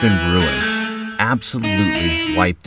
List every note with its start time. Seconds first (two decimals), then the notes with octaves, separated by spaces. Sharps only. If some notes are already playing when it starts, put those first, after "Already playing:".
Already playing: E3
0.40 G#3
0.60 A3
1.63 D#4
1.95 E4
2.26 D#4